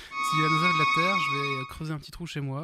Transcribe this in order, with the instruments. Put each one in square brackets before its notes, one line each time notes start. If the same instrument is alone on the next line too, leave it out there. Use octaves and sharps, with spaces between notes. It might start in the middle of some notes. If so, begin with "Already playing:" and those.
[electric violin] C#6 D#6